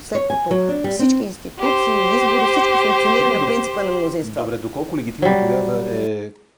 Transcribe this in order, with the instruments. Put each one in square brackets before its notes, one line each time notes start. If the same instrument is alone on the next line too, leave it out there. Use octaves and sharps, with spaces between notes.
[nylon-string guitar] C#5
G#5
F#3
D4
G3
C4
[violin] G4 C5
[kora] F#3 G3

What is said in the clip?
след като всички институции, избори, всичко функционира Добре, на принципа на мнозинство? Добре, доколко легитимно тогава е